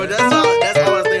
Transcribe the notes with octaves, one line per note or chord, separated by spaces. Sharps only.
B3
D#4
A#4
F5
D3
F#4
A4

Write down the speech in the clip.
right? That's why. That's all I was thinking.